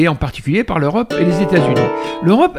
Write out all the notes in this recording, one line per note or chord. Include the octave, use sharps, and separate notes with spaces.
D4 A4 C#5
G3
B2 D3 G#3 A3
E4 A4 A#4 D5
G#5 A#5